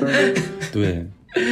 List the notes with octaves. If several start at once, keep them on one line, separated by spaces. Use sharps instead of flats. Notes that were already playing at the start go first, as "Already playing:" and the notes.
C#3
G3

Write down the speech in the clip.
对，